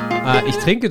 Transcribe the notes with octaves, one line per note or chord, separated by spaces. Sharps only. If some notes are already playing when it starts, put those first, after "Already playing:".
Already playing: A#2 G#3
F4
G#4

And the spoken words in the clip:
äh, ich trinke